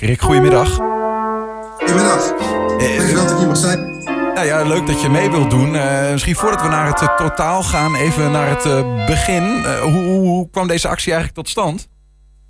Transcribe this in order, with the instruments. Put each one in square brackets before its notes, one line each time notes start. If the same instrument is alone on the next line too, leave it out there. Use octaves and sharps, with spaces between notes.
[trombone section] F#4
A3
[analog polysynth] D#4 F#4 A#4 B4 C#5 F5
D#4 E4
F2 G3 A3 C5 A#5
D#3 C4 F4
D#7
C#4 E4 F4 D#5 F5 A5
[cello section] D3 [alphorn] C5 [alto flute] A#5
[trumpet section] B3 C4 G4 D5 C#6 D#6
D4 F4
[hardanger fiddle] C6
B3
F5
D#5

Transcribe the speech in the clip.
Rick, goedemiddag. Goedemiddag. Eh, Dankjewel dat ik hier mag zijn. Nou ja, leuk dat je mee wilt doen. Uh, misschien voordat we naar het uh, totaal gaan, even naar het uh, begin. Hoe, hoe, kwam deze actie eigenlijk tot stand?